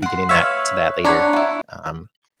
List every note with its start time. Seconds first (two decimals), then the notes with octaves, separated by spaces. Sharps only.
0.02 F#5 C6
0.29 B4 C#5 E5 F5
1.04 D4 C#5 F#5 A#5 B5 C#6
1.33 E4 F4